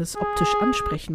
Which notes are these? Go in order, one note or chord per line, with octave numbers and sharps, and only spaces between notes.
G#4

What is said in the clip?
es optisch ansprechend